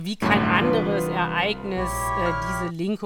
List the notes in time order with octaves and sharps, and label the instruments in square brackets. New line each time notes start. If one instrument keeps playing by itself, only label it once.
[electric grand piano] G1 F#2 A2 [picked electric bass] C2 G3 [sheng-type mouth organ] A5
[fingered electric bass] E3 D4 [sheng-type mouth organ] B3 [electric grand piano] F4 B4
[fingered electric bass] A#1 [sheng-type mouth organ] E4 G4 C#5
[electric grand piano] F6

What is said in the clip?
wie kein anderes Ereignis äh, diese linke